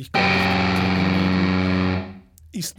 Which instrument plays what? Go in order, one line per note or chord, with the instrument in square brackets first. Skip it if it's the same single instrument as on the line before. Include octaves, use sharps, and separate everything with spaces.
[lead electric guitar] F#2 G4